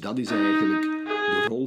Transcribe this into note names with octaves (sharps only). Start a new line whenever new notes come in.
D#4
G#4